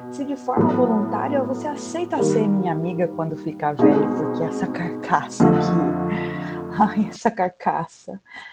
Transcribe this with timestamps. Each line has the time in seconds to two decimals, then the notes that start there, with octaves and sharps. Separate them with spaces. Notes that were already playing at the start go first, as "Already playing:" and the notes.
Already playing: B2
0.57 A2 F#3 B3
2.17 D#3 G3 A#3
3.79 B2 G#3 C4 D#4 G#4
5.40 F2 D3 F3 A3